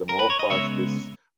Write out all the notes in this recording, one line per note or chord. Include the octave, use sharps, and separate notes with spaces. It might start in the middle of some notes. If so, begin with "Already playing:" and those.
A#4
B4
C#5
D#5
C#3 G#3 B3 C#5 E5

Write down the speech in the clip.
A maior parte desses